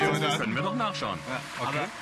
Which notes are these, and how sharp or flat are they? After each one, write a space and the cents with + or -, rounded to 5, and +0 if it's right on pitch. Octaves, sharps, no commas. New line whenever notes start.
D#3 +0 G#3 +0 G4 +0
D3 +0 C#5 +0 C#6 +0